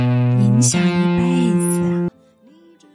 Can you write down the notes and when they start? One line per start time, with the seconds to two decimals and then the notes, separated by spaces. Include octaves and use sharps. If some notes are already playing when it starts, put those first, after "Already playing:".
Already playing: B2
0.74 F3